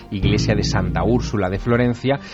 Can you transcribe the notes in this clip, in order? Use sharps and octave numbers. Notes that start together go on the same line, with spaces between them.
A#1 A#2 C#3 E3